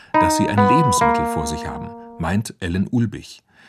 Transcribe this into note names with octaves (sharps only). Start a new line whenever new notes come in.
D#4 B5
B3 B5
A#3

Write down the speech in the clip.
dass sie ein Lebensmittel vor sich haben, meint Ellen Ulbich.